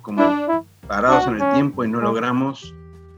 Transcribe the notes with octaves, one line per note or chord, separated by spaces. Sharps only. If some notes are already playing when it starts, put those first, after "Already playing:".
D4 E4
E4
D4 F#4
C#4
G#3